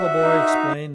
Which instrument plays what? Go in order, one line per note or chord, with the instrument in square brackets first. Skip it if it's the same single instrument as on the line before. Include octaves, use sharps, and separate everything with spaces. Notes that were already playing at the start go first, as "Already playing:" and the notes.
Already playing: [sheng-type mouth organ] F#4 E5
D#4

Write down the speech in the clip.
the boy explained,